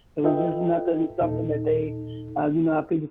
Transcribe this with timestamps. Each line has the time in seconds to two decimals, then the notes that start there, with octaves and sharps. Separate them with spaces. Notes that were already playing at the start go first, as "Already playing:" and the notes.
0.24 F4 A4 B4 D#5 E5 G5
1.21 D#2 A#2 D#4 A4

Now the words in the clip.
It was just nothing, something that they, uh, you know, how people